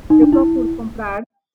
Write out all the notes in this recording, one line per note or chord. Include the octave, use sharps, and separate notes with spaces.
D#4
D4
E4